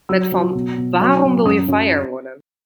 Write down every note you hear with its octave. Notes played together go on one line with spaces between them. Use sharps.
F#3 E6
F#3
B2
B2
F#3
F#3
F#2 D#6
F#2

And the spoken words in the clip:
met van waarom wil je fire worden?